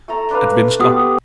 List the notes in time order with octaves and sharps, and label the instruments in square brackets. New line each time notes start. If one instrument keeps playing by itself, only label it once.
[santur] A3 A4 A#5
D4 B4 F5
[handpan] B3 G4 [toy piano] F#4 F#5 D#6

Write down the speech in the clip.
at Venstre